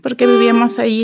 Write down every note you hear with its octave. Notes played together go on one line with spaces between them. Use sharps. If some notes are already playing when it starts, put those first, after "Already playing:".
G4